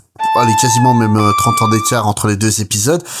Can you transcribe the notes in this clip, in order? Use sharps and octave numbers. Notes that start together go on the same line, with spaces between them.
A5
D6